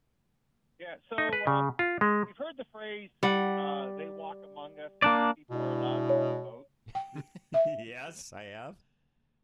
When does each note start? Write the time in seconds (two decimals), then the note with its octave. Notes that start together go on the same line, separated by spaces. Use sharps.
1.18 D#4
1.33 B4
1.47 C#3
1.79 F4
2.01 G#3
3.23 G3 F#5
5.02 A#3 D4 D5
5.51 B2 G#3 D4 E4
6.10 C#5
6.95 G5
7.54 E5